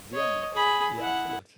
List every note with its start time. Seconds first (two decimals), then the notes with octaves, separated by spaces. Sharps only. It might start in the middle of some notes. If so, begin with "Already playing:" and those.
0.14 C#5 D#5
0.54 G#4 B5
0.97 E4 F#5